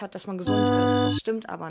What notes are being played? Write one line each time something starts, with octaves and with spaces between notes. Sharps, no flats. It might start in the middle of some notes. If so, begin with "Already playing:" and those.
G#2 B3 D4